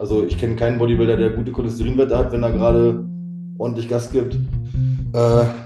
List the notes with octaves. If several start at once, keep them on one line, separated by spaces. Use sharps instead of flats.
F#2
F2
D#3
F3
F#3
F#3
G#3
A#3
A#3
C4
G#3
A#3
G#3
F#3
F3
D#3
C3
C3
A#2
C3
C3
A#2
C3